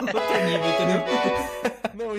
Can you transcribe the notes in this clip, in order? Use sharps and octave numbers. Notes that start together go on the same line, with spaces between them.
G#4 B4 E5
G#4 C#5 E5 G#5
F#4 B4 D5 A5